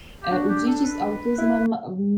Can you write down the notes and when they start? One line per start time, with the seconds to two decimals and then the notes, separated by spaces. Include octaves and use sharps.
0.23 G4
0.31 D4 F#4
0.49 G4
0.67 A4
0.85 B4
1.38 E4 B4